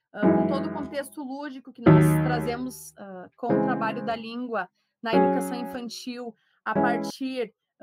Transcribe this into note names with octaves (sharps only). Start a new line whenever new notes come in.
F#2 E3 G#3 D#4
D#2 D#3 F#3
C#3 E3 G#3 C4
F#3 C#4 G#4
E3 G#3 C#4 E4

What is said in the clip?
Uh, com todo o contexto lúdico que nós trazemos uh, com o trabalho da língua na educação infantil a partir